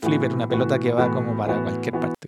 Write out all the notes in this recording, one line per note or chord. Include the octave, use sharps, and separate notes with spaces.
A2 E3 B3 F#4
A2 E3 B3 F#4
A2 E3 B3 F#4
A2 E3 B3 F#4
E3 B3 F#4